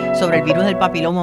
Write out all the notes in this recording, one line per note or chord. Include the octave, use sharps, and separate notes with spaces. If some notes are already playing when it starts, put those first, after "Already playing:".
Already playing: C#3 F#3 B3 E5
B2 F#3 B3 F#4 E5
C#5